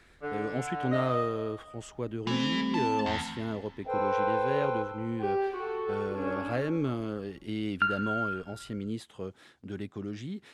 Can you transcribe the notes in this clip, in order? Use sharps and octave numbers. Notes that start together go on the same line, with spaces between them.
D3
D#5
E3 A3 C4
A5
E2
A4 B4 C5 G5
G4
F#4 A4
C#4 D4
F6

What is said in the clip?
Euh, ensuite, on a François de Rugy, ancien Europe Écologie Les Verts, devenu REM, et évidemment ancien ministre de l'écologie.